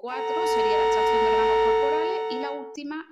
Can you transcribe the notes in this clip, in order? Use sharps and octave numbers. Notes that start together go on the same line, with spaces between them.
A4 F#5 A#5